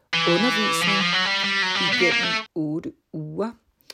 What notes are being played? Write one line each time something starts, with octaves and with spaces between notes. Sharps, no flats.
E3
F3
E3
F3
F#3
G3
G3
F#3
G3
B3
A#3
A#3
A3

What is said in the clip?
undervisning igennem 8 uger